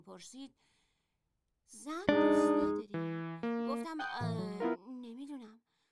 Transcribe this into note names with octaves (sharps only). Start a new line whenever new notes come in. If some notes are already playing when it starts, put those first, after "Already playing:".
G#3 D4 D#4
E3
A#3
F#5 G5 D#6 G6
A2 E3
F#3
B3 E4 F4 A#4